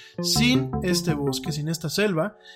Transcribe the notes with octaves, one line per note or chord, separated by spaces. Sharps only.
F3
D2
C3
D2
F3
D2
C3
D2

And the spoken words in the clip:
Sin este bosque, sin esta selva,